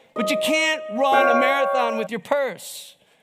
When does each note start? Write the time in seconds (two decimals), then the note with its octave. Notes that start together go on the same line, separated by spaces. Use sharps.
0.16 D#5
1.12 C#5 F5 G5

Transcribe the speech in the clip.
But you can't run a marathon with your purse.